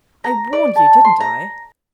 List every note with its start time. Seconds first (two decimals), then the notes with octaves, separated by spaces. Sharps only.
0.24 A#5
0.53 D5
0.76 A5
1.05 C6
1.21 A#5